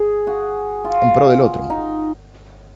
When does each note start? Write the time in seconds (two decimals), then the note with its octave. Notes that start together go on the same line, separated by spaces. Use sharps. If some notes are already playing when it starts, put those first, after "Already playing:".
Already playing: G#4
0.27 F#4
0.84 F4
1.70 D#4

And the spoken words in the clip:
en pro del otro.